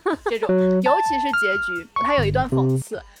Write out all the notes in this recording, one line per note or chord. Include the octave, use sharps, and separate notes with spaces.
F#3
A5
F6
C#6
G1
C3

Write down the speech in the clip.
这种。尤其是结局，他有一段讽刺。